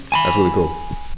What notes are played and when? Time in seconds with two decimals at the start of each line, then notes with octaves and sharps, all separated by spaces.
0.12 G#5 A5 B5